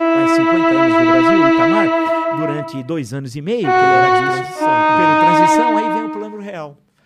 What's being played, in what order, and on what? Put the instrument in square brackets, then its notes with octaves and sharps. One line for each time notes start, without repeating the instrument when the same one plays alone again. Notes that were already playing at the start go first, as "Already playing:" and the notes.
Already playing: [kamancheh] E4
F#4
D#4